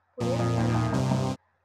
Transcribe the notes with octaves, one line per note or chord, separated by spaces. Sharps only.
F2 A#2
F2
D#2
D#2
G2 C3
G2